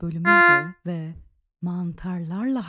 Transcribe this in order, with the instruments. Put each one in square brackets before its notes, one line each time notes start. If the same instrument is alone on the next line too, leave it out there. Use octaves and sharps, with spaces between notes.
[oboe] F4